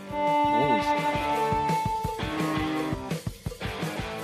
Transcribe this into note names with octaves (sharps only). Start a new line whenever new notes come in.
D4
A4
D#3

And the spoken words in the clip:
Prost.